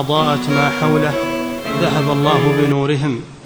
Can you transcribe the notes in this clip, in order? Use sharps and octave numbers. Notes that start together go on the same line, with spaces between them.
F#3 B3
B3 A#4 C#5
B2
E4
C#3 A3 C5 E5
D3 E3 G#4 D5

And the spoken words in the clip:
أضاءت ما حوله ذهب الله بنورهم